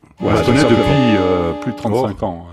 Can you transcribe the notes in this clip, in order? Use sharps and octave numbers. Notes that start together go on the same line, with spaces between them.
D4 G#4